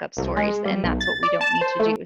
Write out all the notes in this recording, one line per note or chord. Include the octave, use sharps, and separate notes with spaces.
C2
G#3
G3
B1
A6
D5
A5
C5
A3